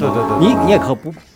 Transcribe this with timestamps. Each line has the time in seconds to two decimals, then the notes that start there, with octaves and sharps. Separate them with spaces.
0.03 C#3 F#3 A3 C4
0.23 C#4
0.41 A2 F3 G#3 D#4